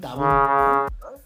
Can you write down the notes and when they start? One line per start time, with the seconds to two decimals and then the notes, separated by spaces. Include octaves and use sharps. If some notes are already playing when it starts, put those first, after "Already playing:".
0.17 C#3
0.48 C#3